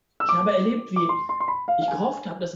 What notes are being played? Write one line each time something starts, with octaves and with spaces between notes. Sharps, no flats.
E6
D6
D6
C6
C6
C6
B5
F5
F5
G#5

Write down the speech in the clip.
Ich habe erlebt, wie ich gehofft habe, dass